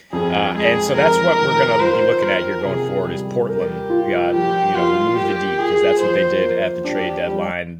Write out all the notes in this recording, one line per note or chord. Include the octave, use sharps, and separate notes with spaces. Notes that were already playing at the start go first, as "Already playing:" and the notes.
F2 G#4
G#3 G#4
F2 A#4
D#3
F4 C5
A#3 A#4
C3 G#4
G3
G4 A#4
F4
F3 G4
A#3 F4
G4 A#4
F4 G#4
F3 C5
A#3
D4 G4
G3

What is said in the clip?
Uh, and so that's what we're going to be looking at here going forward is Portland, uh, you know, remove the D because that's what they did at the trade deadline.